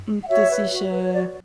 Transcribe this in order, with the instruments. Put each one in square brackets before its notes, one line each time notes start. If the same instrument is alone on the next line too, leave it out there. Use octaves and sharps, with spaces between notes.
[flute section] F#5
F#4 C#5 E5
B4
F#4
B4
C#5
F#4 D5